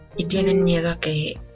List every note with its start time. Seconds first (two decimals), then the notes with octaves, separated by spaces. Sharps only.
0.15 G#4
0.21 E3
0.26 F3
0.31 G#3
0.36 G4